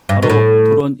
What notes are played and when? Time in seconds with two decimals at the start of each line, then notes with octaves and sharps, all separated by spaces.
0.09 G2
0.23 B2
0.30 A2